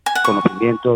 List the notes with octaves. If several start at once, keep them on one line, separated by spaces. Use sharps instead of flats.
G#5
F#5
C#6